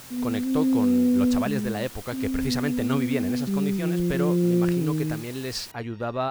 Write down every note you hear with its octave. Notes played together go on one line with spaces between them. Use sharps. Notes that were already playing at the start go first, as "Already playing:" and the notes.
B3
C4
B3
G#3
C4
B3
G3
F3
F3
D#3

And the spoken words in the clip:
conectó con los chavales de la época que precisamente no vivían en esas condiciones, pero me imagino que también les ayudaba